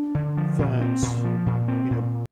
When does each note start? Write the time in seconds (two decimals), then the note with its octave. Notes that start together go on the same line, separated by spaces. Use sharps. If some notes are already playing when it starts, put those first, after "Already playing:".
Already playing: D4
0.15 D3
0.37 F3
0.59 A#2
0.81 C4
1.02 A#2
1.24 F3
1.46 A#2
1.68 C4
1.91 A#2